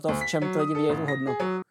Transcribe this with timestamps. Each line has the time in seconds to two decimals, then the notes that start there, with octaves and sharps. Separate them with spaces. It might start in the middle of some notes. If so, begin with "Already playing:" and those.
0.08 D2
0.21 B6
0.42 F#3
0.59 D#6
0.75 A4
0.89 A1
1.08 A#6
1.27 G#4
1.40 F#3